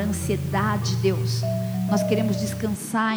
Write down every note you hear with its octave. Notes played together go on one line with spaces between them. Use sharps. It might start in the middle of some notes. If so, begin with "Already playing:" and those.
Already playing: F2 F3
C#3
A#2
A#2
A#2
F#3 E5
F#3
E5
D#5
A#2 D5
D#5
F2 D5